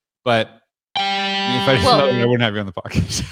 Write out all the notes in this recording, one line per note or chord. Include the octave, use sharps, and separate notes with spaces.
G3 G5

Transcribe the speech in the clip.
but if I didn't well, love it, I wouldn't have you on the podcast.